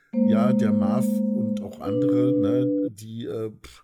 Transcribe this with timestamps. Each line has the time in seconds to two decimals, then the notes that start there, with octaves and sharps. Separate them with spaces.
0.13 G#3 A#3 C5
1.85 D4 B4